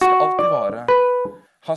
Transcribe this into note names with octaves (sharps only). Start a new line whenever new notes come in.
F#4
D5
B4